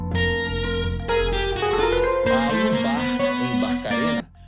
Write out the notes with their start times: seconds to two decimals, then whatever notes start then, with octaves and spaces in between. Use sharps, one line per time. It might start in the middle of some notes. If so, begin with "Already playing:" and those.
Already playing: B4
0.15 A#4
1.09 G#4 A#4
1.33 G4
1.56 F#4
1.62 G#4
1.73 F#4 A4
1.80 F4 A#4
1.92 B4
2.04 C5
2.26 A#3 C5
2.49 A3 C5
2.73 A#3
2.97 B3
3.19 B3 C#5
3.90 A#3 D5